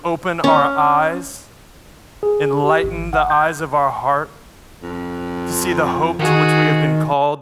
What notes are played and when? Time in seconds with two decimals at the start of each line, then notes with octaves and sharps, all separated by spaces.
0.44 C#4
2.23 G#4
2.64 G4
2.84 G#1
3.13 F#5
3.30 G6
4.82 F2
6.19 D#3 F#4 G#4